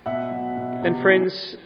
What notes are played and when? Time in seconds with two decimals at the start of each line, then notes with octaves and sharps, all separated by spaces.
0.06 B2 E5 F#5
0.31 F#3
0.57 B2
0.82 C3
1.08 E3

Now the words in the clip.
And friends,